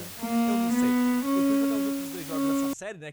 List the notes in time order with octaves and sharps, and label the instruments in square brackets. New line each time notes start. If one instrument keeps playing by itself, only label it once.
[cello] A#3
B3
C#4
C#4